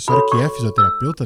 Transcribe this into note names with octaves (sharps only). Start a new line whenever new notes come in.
F#4 A4 C#5 B5
C#6
E6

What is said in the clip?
senhora que é fisioterapeuta,